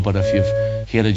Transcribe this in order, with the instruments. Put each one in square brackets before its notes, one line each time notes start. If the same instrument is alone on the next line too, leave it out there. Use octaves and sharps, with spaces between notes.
[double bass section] A2 [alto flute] C#5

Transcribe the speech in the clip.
but if you've hated